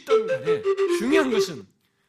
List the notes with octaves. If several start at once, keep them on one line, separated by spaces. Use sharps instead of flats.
A4
C5
A4
G4
G4
F4
G4
A4
G4